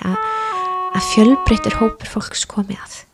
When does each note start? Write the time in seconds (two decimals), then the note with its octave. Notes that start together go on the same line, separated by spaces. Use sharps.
0.13 A4
0.52 F#4
0.91 F#4
1.30 F#4
1.49 D#4
1.68 D#4